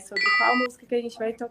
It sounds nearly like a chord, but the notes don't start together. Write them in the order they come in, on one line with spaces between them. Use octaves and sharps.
B6 D7 D#6